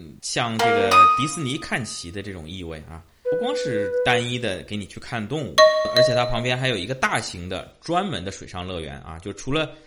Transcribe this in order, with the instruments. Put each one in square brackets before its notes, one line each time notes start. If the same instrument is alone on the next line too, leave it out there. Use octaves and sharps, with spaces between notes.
[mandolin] A#3
D#6
[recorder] B4
[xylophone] D#5 C#6
D#5